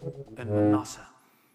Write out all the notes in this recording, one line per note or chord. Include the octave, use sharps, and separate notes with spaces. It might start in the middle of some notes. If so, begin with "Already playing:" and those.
C#3 E3
C#3
A2
G#2